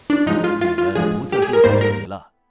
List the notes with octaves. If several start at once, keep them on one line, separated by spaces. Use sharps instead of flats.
D4
G2 F3 G#3 D#4
F4
F4
F4
G2 F3 G#3 G#4
G4
G#4
A#4
G#2 G3 A#3 C5
A#4